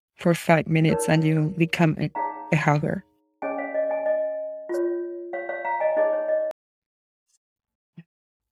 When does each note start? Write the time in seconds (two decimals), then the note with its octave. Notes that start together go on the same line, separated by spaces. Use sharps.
0.89 D#4 A#4 C#5
2.15 D#4 G#4 C#5 F5 A#5
3.42 C#4 G#4 C#5 D#5 G#5
3.58 C#5 F5
3.75 D#5
3.90 D#5 G#5
4.06 D#5
4.69 F4 C#5
5.33 C#5 F5
5.49 C#5 F5
5.65 F5 A#5
5.80 D#5 G#5
5.97 D#4 G#4 C#5 D#5
6.13 C#5
6.28 D#5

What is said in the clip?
for five minutes and you become a, a hugger.